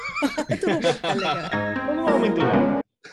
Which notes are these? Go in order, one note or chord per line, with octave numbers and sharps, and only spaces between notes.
E6 F6
G#2 D#4 G#6 A#6
C4
F#3 G#3 A#3 E4 A#4
C3 F3 F#4 A#4
D3 G#3 B3 C#4 D4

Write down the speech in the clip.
Tubig talaga. Huwag mo kaming tularan.